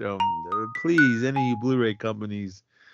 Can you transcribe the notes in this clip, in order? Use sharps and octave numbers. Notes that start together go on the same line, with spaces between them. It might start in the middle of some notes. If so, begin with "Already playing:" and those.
A#5
D#6
B6
F#6
G#5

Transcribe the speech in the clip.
Um, please, any Blu-ray companies,